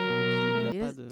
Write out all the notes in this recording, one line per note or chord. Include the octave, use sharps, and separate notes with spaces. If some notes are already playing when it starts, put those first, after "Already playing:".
Already playing: F#3 A#4
B2
A3